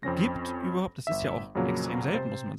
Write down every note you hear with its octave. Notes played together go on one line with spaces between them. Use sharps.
F2 C4 C#4 A#6
G1 E5
F2 A#2 C#3 F#3 A#3
C3 C5 A6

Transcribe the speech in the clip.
gibt überhaupt, das ist ja auch extrem selten, muss man